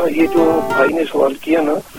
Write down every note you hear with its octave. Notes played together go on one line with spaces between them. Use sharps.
G4
A3
A#4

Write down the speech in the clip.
یہ جو بھائی نے سوال کیا نا،